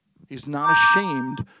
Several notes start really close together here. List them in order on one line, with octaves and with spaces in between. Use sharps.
D6 A#5 G6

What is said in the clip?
He's not ashamed